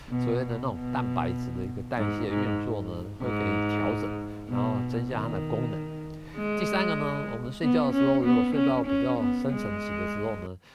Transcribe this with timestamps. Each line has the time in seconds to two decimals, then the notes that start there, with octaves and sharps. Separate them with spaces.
0.10 B2
0.72 B2
1.98 G#2
2.29 G#2
3.22 G#2
4.49 B2
5.11 D#3
6.37 G#3
7.62 B3
7.93 C#4
8.25 B3
8.56 C#4
8.88 C#4
9.19 B3
9.51 G#3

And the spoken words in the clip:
所谓的那种蛋白质的一个代谢运作呢，会可以调整，然后增加它的功能。第三个呢，我们睡觉的时候，如果睡到比较深层期的时候呢，